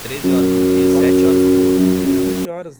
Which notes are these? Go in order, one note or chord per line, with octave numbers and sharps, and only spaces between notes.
F#2
F#2
F#2